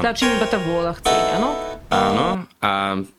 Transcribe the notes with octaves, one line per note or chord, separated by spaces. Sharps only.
A#4 C5 C#5 G5 G#5 A#5
B3 D#4 E4 F#4 A4 B4
D#3 A#3 B3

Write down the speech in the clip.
Stačí mi iba tá vôľa chcieť, áno? Áno a